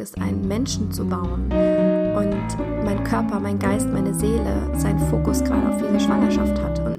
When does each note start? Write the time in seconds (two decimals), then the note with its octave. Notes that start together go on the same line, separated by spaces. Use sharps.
0.17 F#2
0.43 G#1
0.70 F#2
0.98 F#3
1.24 B1
1.51 F#3 D#4
1.78 F#3
2.05 A1
2.32 A1
2.58 A1 D4
2.77 D4
2.85 A1
2.95 C#4
3.12 A3
3.39 G2
3.59 B3
3.65 A1 C4
3.93 E3
4.20 C#2 C#4
4.37 D4
4.47 C#2
4.56 D4
4.73 D#3 C#4
5.01 C#2 D4
5.27 C4 D4
5.50 C#4
5.54 G#3 D4
5.81 G#3 D4
5.94 C#4
6.08 G#3 D4
6.22 D4
6.34 C2 D4
6.62 E3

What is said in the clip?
ist, einen Menschen zu bauen und mein Körper, mein Geist, meine Seele seinen Fokus gerade auf diese Schwangerschaft hat und